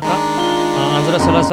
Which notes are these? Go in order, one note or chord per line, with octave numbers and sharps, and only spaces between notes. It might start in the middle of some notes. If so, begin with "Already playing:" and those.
D#3 G#3 D4 A#5
F4 G7
F#1 F2 A#5 C6